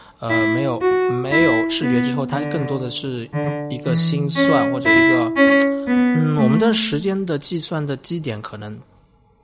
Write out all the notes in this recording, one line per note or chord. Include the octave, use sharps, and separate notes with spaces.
E4
F#4
E4
B3
D3
D3
E3
C#4
E4
C#4
B3
A3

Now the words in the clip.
呃，没有没有视觉之后，他更多的是一个心算或者一个嗯，我们的时间的计算的基点可能